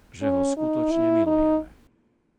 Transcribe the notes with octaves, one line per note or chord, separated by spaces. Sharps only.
C#4
D#4
E4
D#4